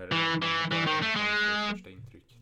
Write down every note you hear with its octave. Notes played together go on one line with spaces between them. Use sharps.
E3
E3
E3
D#3
A3
G#3